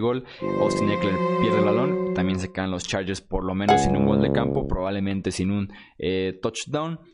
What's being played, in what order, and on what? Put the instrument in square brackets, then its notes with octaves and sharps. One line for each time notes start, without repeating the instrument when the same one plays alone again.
[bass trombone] G1 [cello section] F3 C5
[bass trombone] F#3
[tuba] C#2 [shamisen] G#4 F#5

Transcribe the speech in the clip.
gol. Austin Eckler pierde el balón y también se quedan los Chargers por lo menos sin un gol de campo, probablemente sin un eh, touchdown.